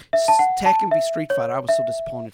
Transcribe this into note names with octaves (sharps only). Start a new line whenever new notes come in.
E5
A5
F#5
A5
E5
C#5
E5